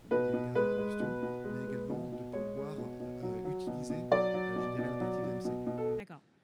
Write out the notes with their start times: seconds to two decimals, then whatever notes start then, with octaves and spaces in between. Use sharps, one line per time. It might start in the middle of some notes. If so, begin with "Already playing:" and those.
0.11 B2 B4
0.34 B2
0.55 G#3 B4
0.78 G#3
1.00 B2
1.22 B2
1.44 G#3
1.67 G#3
1.90 B2
2.12 B2
2.33 G#3 C#5
2.56 G#3
2.78 B2
3.00 B2
3.23 F#3
3.44 F#3
3.67 B2
3.90 B2
4.11 F#3 D5
4.34 F#3
4.56 B2
4.79 B2
5.00 F#3
5.23 F#3
5.45 B2
5.67 B2
5.78 A4